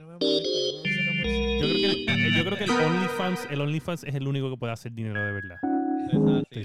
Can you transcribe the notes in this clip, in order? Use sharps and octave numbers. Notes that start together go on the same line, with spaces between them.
C#4 D#4 G4 A#4 D5
F#4 G#4 C5
D3 F3 G3
B1 G#3 A#4
G#3 B3 D#4 G4
A2 D3 F#3 A#3
B3 A#4 D#6 G6 B6 D7
G#6
C#4 D#4 F4 F#5
D#3 F3 G#3 C4 D4 G#4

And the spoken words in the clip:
no me molesta, yo me voy 0%. Yo creo que el, eh, yo creo que el OnlyFans, el OnlyFans es el único que puede hacer dinero de verdad. Estoy